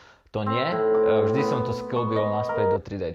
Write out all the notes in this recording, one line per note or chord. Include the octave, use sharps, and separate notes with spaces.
C4
A2
D6
B3
C#6
D#5
A#4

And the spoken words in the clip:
To nie. E, vždy som to sklbil naspäť do 3D.